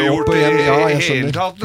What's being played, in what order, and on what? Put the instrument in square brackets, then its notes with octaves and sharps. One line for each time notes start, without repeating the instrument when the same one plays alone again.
[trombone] A4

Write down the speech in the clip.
gjort opp og igjen. Ja, jeg hele skjønner. tatt.